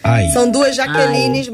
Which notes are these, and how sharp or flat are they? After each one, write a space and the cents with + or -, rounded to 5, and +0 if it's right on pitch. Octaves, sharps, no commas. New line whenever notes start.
C#4 -30 E5 +30
A#4 +0 G#5 +0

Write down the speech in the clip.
Ai. São duas Jaquelines, Ai.